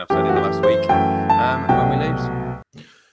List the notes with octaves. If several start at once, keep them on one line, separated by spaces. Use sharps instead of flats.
F#2 E3 A3 G4
F#4
G4
C5
F#2 E3 A3 G5
A5
C2 B2 F#3 A3 G5